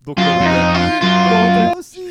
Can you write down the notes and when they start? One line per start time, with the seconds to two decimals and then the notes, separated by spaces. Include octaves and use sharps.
0.18 F#2 F4
0.26 F2
0.41 F2
0.46 D#4
0.74 F4
1.01 F#2 F4